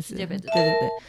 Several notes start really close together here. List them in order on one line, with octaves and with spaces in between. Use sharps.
E5 A5 A#4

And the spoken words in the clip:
世界杯，对对对，